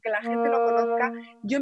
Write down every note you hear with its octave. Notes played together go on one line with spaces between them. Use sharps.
A#3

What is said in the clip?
que la gente lo conozca, yo